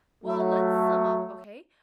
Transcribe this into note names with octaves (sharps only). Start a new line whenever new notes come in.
F#3 A3